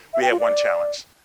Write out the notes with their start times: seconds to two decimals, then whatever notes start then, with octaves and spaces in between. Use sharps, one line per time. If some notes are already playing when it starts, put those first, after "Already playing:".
0.13 E5
0.22 G5
0.31 F4
0.39 D5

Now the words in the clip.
We have one challenge.